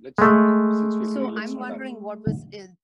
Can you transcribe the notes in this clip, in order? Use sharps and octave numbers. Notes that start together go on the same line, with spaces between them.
G#3 A3